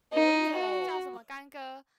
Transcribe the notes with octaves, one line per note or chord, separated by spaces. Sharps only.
D#4
F#4